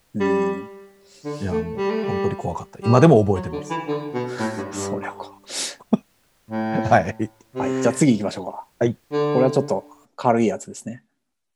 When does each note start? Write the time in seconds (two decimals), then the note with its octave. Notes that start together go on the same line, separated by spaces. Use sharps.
0.20 G3
1.25 D3
1.52 A3
1.78 G3
1.91 A3
2.03 G3
2.83 G3
3.35 F#3
3.53 D3
3.70 E3
3.88 D3
4.14 B2
4.40 A2
4.57 G2
4.75 G2
6.51 A2
7.55 C3
9.12 D3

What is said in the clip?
うん。いや、もう、本当に怖かった。今でも覚えてます。そりゃこはい。う。はい。じゃあ次行きましょうか。はい。これはちょっと軽いやつですね。